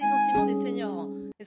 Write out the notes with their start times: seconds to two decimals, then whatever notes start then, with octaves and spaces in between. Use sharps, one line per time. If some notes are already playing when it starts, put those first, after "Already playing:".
Already playing: G#3 C4 D#4 G#5
0.35 G3 C#4 G#4